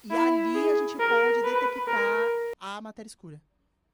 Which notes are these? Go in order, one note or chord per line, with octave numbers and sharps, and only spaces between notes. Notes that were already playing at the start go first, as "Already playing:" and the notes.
E4
G#4
A#4
B4
A#4